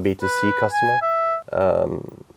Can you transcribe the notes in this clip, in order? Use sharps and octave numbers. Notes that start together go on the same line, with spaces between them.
B4
G#5
E5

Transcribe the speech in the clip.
B2C customer, um,